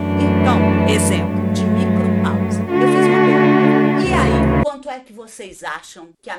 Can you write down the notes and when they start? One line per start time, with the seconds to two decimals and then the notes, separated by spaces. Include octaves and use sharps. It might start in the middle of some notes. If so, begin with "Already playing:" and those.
Already playing: F#2 E3 A3 D4
1.31 G2 F#3 A3
2.70 D3 A3 D4 F#4
4.08 D2 C#3 E3